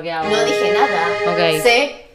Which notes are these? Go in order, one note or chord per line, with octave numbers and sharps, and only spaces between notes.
G#4 D#5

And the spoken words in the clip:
que hago. No dije nada. Ok. Sé,